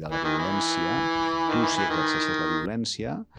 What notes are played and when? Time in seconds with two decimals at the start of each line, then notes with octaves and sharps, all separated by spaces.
0.12 E3
0.24 D#3
0.38 E3
1.48 D#3
1.63 E3
1.76 E3
1.90 D#3